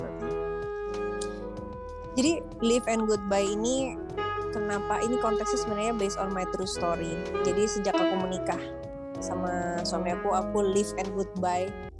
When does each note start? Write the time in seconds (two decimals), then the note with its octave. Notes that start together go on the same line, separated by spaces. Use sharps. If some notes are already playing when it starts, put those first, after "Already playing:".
Already playing: E2 E3
0.21 G#4
0.81 G#2 F#3
1.41 B4
2.00 G#2 E3
2.59 G#4
3.18 E2 E3
3.77 G#4
3.97 F#4
4.17 G#4
4.37 E2 E3 G#4
5.56 E2 E3 G#4
6.75 E2 B2 F#3 B4
7.35 G#4
7.94 E2 E3 E4
8.14 F#4
8.33 E4
8.53 C#4
9.13 F#2 E3
9.72 G#3
9.91 F#3
10.12 G#3
10.31 G#2 E3 G#3
11.50 F#2 F#3 G#4